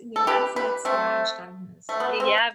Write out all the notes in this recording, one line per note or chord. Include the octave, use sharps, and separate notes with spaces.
A4
G4 B4
G4 B4
A3 C4
A3
B3
C4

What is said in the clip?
in dem ganzen letzten Jahr entstanden ist. Ja,